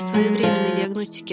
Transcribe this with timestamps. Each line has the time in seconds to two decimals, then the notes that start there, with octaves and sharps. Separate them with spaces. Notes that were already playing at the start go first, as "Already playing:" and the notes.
Already playing: F#3
0.14 G#3
0.43 F3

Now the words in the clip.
своевременной диагностики